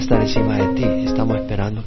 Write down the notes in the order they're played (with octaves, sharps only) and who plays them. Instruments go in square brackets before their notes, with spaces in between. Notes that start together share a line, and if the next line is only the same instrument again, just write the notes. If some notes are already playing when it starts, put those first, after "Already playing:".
Already playing: [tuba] C4
[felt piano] D#4 G4
[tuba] C4 [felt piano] A#4 C#5
[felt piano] A#4 C#5
C5 D#5
G#4 C5
C5 D#5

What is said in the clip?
estar encima de ti. Estamos esperando